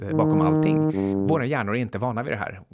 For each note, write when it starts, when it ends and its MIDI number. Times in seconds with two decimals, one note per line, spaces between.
0.10 0.92 51
0.93 1.35 43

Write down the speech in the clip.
eh, bakom allting. Våra hjärnor är inte vana vid det här.